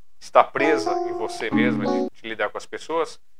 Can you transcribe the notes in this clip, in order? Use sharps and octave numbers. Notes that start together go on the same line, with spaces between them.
E4 G#4
F4 F#4
C3 A3 D4 D#4
B3 C#4 F#4